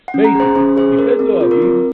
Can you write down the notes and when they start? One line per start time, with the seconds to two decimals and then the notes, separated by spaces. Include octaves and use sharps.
0.08 F#5
0.14 C#4
0.25 A#5
0.35 G#4 C5
0.55 C#4 C5
0.76 G#4 C5
0.98 G#4 A#4
1.19 C4 A#4
1.41 F4
1.51 A#4
1.62 C4